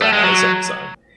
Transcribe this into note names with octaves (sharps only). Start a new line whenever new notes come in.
A3
G#3
F#3